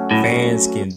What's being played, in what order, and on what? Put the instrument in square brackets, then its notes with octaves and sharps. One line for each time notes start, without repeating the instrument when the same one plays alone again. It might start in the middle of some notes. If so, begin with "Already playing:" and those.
Already playing: [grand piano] F#3 A3 C#4 F#4
[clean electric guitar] A2 [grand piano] F#3
[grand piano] A3 C#4 F#4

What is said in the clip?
Fans can